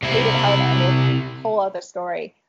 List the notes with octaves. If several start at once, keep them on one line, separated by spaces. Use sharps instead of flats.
C3 E4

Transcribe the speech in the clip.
Hated how it ended. Whole other story.